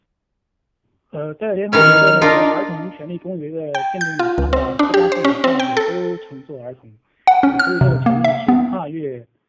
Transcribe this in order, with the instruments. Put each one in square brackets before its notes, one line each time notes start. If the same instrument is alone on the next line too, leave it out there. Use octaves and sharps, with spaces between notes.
[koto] D#3 E3 C#4 [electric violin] F6
[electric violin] D4 [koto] D#4 F4 A#4
[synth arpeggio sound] G5
G6
F4
C#2
C4
D4
G4
C5
C#4
C4
G5
A4
F#5
C#4
F6
C3
A#3
E5
B3